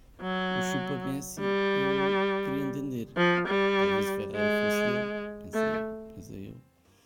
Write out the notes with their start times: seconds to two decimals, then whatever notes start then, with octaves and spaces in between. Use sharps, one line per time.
0.22 F#3
1.40 G3
3.17 F3
3.47 G3
4.35 G#3
5.54 A3